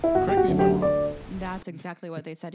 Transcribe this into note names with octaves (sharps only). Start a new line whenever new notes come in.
E4
G1 F#4
G4
F#4
F#2 D3 F#3 A3
G4
D2 D5